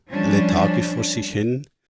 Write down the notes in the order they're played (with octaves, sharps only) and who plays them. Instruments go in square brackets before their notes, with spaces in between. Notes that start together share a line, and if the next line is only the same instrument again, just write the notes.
[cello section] F3 G3 C#4 D4